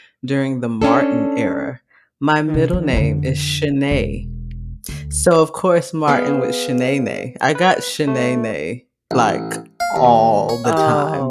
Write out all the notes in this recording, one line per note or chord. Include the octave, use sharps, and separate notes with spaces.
C#4 D4 A4
C3
E3
F2 D3
E1
D2
B3 G#4 F5 G5 B5
B4
A3
A1
F5
D#2
C#5
G4